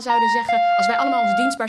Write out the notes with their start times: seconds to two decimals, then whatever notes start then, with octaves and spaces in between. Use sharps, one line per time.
0.10 A#5
0.49 F5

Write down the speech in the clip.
zouden zeggen, als wij allemaal ons dienstbaar